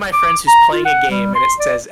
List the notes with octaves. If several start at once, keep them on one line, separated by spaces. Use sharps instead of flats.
D6
A#5
F4
F#5
G3
C6
D5